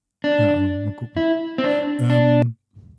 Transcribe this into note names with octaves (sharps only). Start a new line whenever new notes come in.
D4
E4
C4
D4
D4